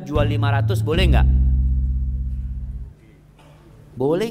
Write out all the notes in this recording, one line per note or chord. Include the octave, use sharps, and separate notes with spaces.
F2 A2
G1 C2